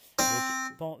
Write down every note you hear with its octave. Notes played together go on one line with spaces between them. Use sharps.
C4